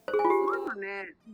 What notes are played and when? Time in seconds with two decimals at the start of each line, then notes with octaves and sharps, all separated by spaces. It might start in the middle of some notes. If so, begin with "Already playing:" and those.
0.08 C5
0.14 G#4
0.19 G#5
0.25 F4
0.30 G4